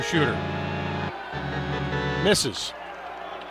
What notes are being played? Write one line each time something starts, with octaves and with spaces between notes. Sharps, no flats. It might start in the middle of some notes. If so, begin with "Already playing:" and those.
Already playing: G#4 A#4
F#2 D3 F3 G#3
D2 C#3 F#3 G4 A4
G#4 A#4
A4 B4
A4 B4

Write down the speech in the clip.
shooter. Misses.